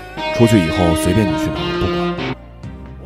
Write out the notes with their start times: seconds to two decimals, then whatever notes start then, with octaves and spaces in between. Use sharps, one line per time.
0.18 D#4
1.56 F3
2.18 C3 F#3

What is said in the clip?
出去以后随便你去哪儿，我不管。